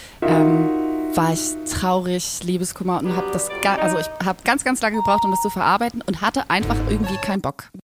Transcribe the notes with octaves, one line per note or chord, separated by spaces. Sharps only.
D#4 F4 F#4 A#4 E5
F#3 G3 B3 D4 G4
F2 F#3 G3 D5
D#4
A#5
G1 G#2 D3
C#5 A5